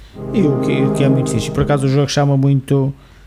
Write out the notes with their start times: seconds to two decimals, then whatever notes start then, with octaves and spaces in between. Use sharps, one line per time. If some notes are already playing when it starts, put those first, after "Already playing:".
0.14 C3 D#3 G#3